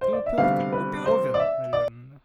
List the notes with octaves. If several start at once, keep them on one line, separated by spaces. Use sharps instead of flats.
C5
D5
E5
D2 C3 G3 B3 F5
B4
C5
D5
E5
D5